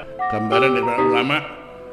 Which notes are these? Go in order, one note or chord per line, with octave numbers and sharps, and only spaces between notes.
F#5 D6 A#6
G4 G5 D6 E6 G7
A#5
D#4 G4 D5 A#5 D#6 B6